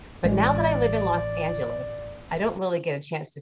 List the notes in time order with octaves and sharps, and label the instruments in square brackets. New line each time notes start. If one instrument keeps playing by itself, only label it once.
[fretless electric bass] A1 G#3 [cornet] D5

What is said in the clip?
But now that I live in Los Angeles, I don't really get a chance to